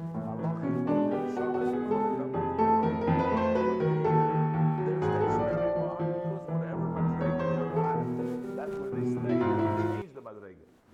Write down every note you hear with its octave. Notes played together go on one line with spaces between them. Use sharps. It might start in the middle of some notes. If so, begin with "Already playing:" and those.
Already playing: E3
A2
E3
B2 C#4
G#3 D4
B3 G4
B3 F#4
F#4
B3
G#4
G#3
A4
C3
F2 G#4
A3 A4
F2 A#4
A#4
F2
B4
A3
C5
F#3 B4
D#3 A#4
D#2 A4
D#2
D#2
F#3
G#2 G#4
A4
A#1
D5
F3
D5
F3
F3
F3
E3
E1
E2
E2 C#5
C5
E2
G#4
E3
A4
B2 A#4
B3
G3
G3
B2
B2
E4
G#2 F4
E4
G#2
F4